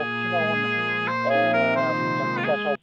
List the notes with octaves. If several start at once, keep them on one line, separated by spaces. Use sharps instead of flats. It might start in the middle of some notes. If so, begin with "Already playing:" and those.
Already playing: A#2 A#3 G#4
G#3
G#3
F3
G#3
A#2 A#3 C5
C4
D#4 G#4
F3 F4
A#4
D#3 D#4 C5
D#4
C3 C4
G#3
F3 F4
G#3 G#4